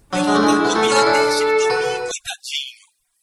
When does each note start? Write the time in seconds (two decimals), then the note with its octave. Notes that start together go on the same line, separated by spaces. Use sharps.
0.12 F#3 D4
0.27 G#3
0.35 A3
0.43 G#3 E4
0.65 B3
0.75 A3 A4
0.91 C#4
1.02 E4
1.07 D4 A4
1.38 A4
1.70 F#4 B4